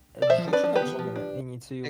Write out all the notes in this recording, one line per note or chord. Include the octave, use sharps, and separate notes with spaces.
D5
F3 C5 E5
D4
B4 D5
F3
G4 B4
B3
F3
D4